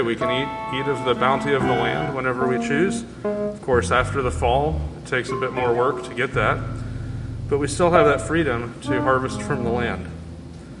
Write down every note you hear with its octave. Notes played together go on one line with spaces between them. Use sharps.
A4 E5 C#6
A3
C2 E4 G4 F#5
A#3
G#3
F2
G1
D#1
C#2
D2
G4 C6
F#4 B4 D#5 A5
E5 G5
F#4
E1 A2 C3
E5
F1 A#2 C#4 D4
G#3
E2